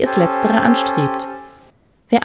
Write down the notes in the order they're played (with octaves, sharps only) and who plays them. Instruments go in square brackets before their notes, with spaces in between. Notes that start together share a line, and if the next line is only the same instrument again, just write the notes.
[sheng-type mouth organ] C#4 G4 A4 C5 G#5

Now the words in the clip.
es letztere anstrebt. Wer